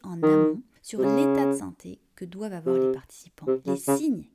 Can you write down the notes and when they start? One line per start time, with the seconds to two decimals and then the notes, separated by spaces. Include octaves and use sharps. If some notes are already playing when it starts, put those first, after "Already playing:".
0.23 D#3
0.98 C3
1.04 C#3
2.66 C3
3.47 C3
3.67 C#3
3.88 C#3